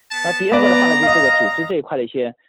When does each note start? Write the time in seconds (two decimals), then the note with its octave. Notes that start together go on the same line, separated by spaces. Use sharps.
0.10 B3 A5
0.52 B3 D5 A#5
1.03 D#5 F5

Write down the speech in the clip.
那第二个的话呢，就这个组织这一块的一些